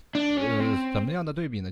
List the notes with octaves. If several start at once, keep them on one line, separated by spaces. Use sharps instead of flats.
D4
C#4
C4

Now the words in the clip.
呃，怎么样的对比呢？